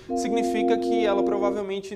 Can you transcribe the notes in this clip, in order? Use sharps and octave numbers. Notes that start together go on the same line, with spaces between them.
C4 F4 A#4 F5
C4 F4 A#4 F5
C4 F4 A#4 F5
C4 F4 A#4 F5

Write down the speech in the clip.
significa que ela provavelmente